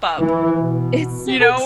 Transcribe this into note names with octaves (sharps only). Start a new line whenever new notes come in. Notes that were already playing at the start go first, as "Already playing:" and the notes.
E3
B2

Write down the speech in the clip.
Up. it's so You know,